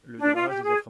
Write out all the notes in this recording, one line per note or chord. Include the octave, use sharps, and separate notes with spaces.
D4
F4
G4
G#4